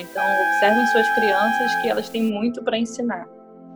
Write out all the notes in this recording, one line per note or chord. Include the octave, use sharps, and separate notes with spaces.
G5 G#5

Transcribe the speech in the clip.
Então observem suas crianças que elas têm muito para ensinar